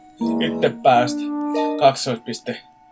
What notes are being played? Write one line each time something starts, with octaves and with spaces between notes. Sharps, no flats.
E2 E3 G#3 A#3
D4
A#4 D#5 A5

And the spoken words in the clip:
itse päästä. Kaksoispiste.